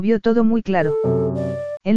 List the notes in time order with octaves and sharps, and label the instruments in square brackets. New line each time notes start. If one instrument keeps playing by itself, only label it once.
[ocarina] A4
[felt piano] F#2 C3
[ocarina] D5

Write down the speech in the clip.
vio todo muy claro. En